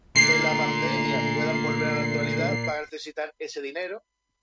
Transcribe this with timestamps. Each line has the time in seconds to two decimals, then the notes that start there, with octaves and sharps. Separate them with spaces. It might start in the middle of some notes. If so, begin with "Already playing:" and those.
0.16 A#2 D3 A3 C7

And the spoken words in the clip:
de la pandemia puedan volver a la actualidad, van a necesitar ese dinero.